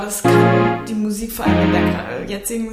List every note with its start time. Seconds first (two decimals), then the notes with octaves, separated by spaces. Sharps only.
0.24 A#2 F3 C#4 F4 G#4
1.45 F2 F3 G#3 D#4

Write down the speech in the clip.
das kann die Musik vor allem in der jetzigen